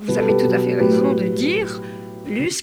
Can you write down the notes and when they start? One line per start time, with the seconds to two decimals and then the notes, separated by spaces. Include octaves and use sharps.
0.08 B2 G3 B4
0.18 A4
0.28 G4 B4
0.44 B2 F#3
0.79 A2 F#3 G4 B4